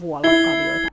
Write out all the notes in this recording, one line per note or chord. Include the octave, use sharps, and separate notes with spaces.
E4 G#6 C7 G7